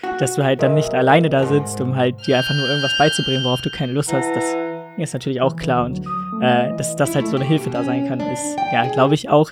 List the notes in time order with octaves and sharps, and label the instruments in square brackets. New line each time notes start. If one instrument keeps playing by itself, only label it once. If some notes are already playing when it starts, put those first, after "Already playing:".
[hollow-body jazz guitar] F#4
[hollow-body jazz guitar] B1 [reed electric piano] A#4 D#5 E5
[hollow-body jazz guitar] D#2 G#2
[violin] F6 G6
[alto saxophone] E3 [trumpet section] F#5 A5 A#5
[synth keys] E3
D3
D2
F#3
D#6
A3
D#5
E3
[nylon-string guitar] E4
A3
G4
B2
C#4
D4
G5
G#4